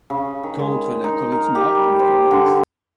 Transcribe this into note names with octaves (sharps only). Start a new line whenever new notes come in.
C#3
D#3
G#3
D#4
A#4
G4
G3
C5
D3